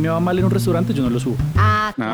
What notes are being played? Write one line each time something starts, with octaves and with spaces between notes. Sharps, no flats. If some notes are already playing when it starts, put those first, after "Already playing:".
Already playing: A2
A#2
C3
D3
G2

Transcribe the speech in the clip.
me va mal en un restaurante, yo no lo subo. Ah, claro.